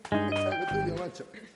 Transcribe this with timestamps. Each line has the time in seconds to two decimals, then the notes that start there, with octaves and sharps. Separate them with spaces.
0.12 G2 G#3 D#4
0.32 D#5
0.52 G5
0.71 G#1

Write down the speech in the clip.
está lo tuyo, macho.